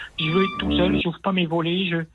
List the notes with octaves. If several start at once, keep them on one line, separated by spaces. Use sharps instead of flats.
D6
D2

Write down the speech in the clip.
je veux être tout seul, j'ouvre pas mes volets, je,